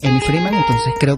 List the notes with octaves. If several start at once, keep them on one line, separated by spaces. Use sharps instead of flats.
G#4
G#4
G#4
A#4